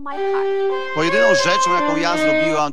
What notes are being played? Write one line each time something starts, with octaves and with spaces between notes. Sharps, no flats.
G4
C5
C#5
C5
D4
D#4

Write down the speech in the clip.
my heart. Bo jedyną rzeczą, jaką ja zrobiłam,